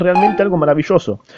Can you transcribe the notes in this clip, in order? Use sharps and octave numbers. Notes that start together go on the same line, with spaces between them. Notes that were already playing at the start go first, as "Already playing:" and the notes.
G#5
G5
F4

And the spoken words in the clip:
realmente algo maravilloso.